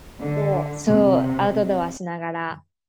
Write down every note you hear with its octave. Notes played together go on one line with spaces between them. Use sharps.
D3
C3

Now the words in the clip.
で、そう、アウトドアしながら、